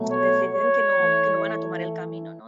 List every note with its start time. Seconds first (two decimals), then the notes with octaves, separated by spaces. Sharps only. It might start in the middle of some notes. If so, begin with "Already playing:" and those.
Already playing: B2 F#3 A3
0.11 C#5
0.55 C#5
0.98 E3 A3 E4